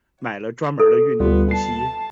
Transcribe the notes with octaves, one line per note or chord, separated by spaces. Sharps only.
A4
D2 G3 B3 F4
A5 C7